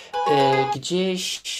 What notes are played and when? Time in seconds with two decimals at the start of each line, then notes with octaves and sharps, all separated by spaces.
0.13 B4 G#5
0.26 C#5
0.40 B4
0.53 G#4